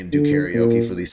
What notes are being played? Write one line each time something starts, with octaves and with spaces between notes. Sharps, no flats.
D3
A#2